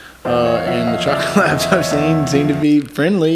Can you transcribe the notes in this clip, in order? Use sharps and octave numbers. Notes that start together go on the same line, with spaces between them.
E2 C5 D5
C#5 D#5
F5
F3 E5 F#5
D#5 F5
C#3 D5 E5
E2 D#5
E5
C#5 D#5
E2 D5 E5
F3 F5
E5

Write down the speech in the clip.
uh, and the chocolate labs I've seen seem to be friendly.